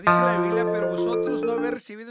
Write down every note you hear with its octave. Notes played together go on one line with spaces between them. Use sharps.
F3 D#5
C5
F4
A4
D#5
C5
F4
A4
D4
A#4
D4